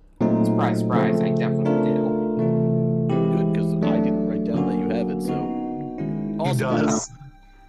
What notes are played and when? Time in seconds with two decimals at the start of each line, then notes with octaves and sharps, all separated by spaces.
0.21 A#2 F#3 A3 C4 D#4
0.94 C#3 F3 A3 C4
1.65 A3 D4 F4 A#4
2.37 C3 E3 A3 C4 F4
3.10 E3 G#3 C4 E4 G4
3.81 F#3 A3 D4
4.54 D3 F#3 A#3 C#4 F#4
5.25 B3 D#4 F#4
5.98 D#3 G#3 C#4 E4
6.70 A3 D4 F4